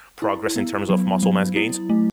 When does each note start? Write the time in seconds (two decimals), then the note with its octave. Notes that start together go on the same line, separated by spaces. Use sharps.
0.22 E4
0.56 B3
0.89 F#3
1.23 F#3
1.56 E4
1.89 A3